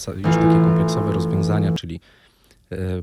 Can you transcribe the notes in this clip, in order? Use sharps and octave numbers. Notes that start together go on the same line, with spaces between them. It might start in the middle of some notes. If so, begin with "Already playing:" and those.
A1 E3 F4